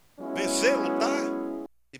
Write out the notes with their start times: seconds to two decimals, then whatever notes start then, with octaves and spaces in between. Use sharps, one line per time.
0.20 F#3 G#3 B3 C#4 E4